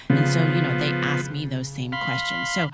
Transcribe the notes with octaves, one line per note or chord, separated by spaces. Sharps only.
C#3 F3 B3
F5 B5 C6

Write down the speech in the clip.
And so, you know, they ask me those same questions. So,